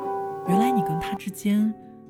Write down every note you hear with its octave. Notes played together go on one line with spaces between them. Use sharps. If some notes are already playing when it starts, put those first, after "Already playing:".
Already playing: C#4 G4 B4
C#4 G4 B4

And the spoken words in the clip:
原来你跟他之间